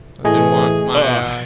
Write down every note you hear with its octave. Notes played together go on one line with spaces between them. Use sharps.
A2 E3 A3 G#4 D#5 G#5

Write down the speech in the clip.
I didn't want my uh,